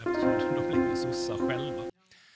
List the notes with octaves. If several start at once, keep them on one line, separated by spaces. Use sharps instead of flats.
F4
D#4
C4 F4
C4 F4
C4 F4